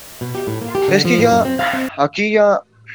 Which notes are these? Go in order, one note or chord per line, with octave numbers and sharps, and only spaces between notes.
B2
G4
A2
A#3
G4
D3
F3
A2
F#2
C4
F5
C4